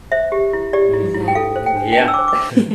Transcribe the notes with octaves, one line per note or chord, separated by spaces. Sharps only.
C5 E5
G4
E4
G4 D5
E4
E4
G5
A4 F5
C5
G5
D4
G5
D4 A5
E6
C5 D6
D6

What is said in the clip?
We zijn, mm, ja.